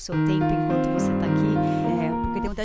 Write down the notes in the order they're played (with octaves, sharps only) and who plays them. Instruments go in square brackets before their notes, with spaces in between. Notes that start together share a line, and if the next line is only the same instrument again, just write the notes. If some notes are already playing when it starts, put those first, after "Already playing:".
[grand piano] D#3
F4
C4
G2
D#3
F4
A#3
A#4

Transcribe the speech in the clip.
seu tempo enquanto você está aqui? É, porque tem muita